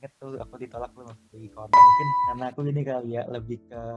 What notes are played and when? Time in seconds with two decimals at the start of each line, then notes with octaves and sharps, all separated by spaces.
1.73 B5